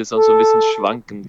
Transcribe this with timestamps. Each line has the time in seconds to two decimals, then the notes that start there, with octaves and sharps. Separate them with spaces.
0.14 A4